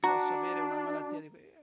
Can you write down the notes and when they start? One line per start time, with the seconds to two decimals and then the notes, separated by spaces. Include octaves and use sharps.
0.04 D4 F#4 A#5